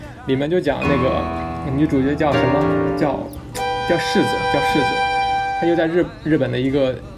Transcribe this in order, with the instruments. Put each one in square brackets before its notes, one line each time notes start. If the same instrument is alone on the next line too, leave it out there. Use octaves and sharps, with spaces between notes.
[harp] E2 B3 C#6 D#7
C4 D4 G4 A#4 C#5 F5
A1
[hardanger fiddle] B4 G5